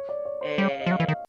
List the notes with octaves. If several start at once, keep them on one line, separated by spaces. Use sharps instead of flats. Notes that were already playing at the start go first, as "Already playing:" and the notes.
Already playing: C#5
D5
C#5
C5
G3 C#5
F5
D#5
F3
F#3 F5
E3
D#3